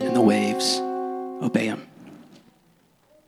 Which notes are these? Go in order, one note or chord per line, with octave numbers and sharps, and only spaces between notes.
C4 F#4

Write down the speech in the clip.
and the waves obey him.